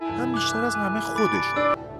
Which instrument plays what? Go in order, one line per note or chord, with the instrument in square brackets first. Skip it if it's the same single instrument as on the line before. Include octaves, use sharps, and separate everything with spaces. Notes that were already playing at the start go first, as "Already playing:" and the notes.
Already playing: [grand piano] E4 [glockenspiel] G#5
[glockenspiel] D6 F#6
G#5
B5 D6 A6 D7
[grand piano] D4 [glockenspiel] E6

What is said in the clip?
هم بیشتر از همه خودشو